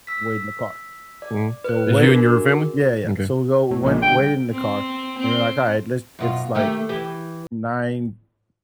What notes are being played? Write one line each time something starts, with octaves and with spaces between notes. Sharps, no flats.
E6 B6
D5
B4 F#6
D4 F#4 G#4 A#4
A2
A#1 A#2 G#3
D3 G3 G5
C4
C4
F#2 B2 F4
D#3 A3 G4
E3 G4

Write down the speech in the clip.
wait in the car. Mhm. So Is wait, you and your family? yeah, yeah. Okay. So we go, we went waited in the car, and we're like, all right, let's. It's like nine